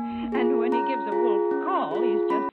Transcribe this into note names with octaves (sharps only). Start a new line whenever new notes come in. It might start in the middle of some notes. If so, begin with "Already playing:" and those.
Already playing: A#3 G#5
F4 G#4
C#4 A#5
F4 G#4
C#4
F4 G#4
C#4 B5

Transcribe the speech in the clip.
And when he gives a wolf call, he's just